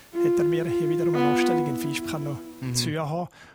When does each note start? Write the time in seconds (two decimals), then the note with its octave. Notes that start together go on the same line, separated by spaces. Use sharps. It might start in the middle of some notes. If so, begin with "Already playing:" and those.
0.13 F4
0.65 F4
1.15 B3
1.66 E4